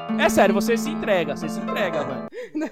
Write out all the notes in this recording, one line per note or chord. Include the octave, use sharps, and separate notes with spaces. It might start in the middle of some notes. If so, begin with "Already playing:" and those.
Already playing: E2 D5 F5
A3
A3
A3
E2
E2
A3
F3
A3 D5 F5
A3
C5 E5
E2
B4 D5
B2
D5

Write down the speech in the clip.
É sério, você se entrega, você se entrega, mano.